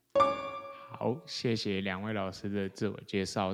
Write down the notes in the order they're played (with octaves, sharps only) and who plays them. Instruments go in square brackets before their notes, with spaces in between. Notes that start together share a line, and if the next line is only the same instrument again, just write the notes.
[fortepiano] C#5 D6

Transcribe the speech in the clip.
好，谢谢两位老师的自我介绍。